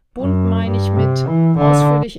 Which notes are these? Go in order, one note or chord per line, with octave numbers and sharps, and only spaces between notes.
F#2
G2
C3
E3
D3